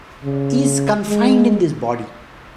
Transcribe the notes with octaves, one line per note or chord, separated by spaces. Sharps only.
C#3
G#3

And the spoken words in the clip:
is confined in this body.